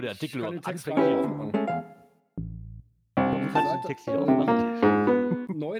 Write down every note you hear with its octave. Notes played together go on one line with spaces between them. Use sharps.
C#4 E4 G4 A#4 B4
D2 D3
G#3 A3 C#4
E2 E3 F5
A1
C2
A5
C#4
C3
A#3
G#2
B3